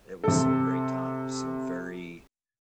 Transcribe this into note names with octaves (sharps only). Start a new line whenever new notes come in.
C3 A4